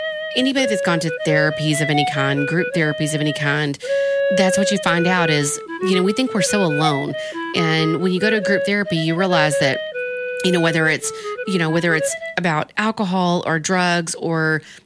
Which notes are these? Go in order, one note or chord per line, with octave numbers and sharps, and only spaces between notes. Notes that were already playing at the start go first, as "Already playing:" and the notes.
Already playing: D#5
B4
C#5
B4
D#5
C#5
D#5
E5
F#5
D#5
B4
B4
C#5
D#5
B4
C#5
D#5
C#5
B4
B4
A4
E4
F#4
G#4
A4
A4
C#5
B4
B4
F#5
E5
E5
D#5
E4
G#4
G#4
A4
A4
B4
D#5
C#5
D#5
E5
E5
D#5
C#5
C#5
D#5
B4
A4
G#4
B4
A4
E4
G#4
C#5
E5
E5